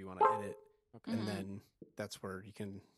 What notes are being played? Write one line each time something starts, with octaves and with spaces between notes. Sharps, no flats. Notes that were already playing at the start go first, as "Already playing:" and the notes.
G#4 A4 C5